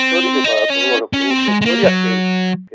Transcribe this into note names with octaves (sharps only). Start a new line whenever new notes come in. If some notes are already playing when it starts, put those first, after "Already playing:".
Already playing: C4
D#4
C#4
C#4
C4
G#3
G#3
A#3
F#3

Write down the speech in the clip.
histórico y para todos los que les gusta la historia es que